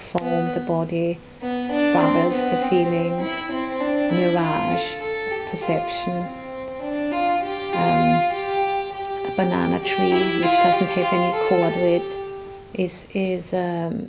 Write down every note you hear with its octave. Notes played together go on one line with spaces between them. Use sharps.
B3
B3
D4
C4
B3
C4
E4
C4
D4
E4
F4
A4
A4
G4
F4
C4
D4
F4
G4
F4
G4
G4
G4
E4
F4
G4
F4
A4
G4